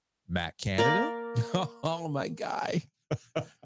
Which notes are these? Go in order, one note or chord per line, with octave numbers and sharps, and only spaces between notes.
A#3 A#4 D5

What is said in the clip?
Matt Canada? oh, my guy.